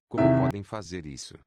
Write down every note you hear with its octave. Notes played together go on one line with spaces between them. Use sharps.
E2 C3 D#3 E5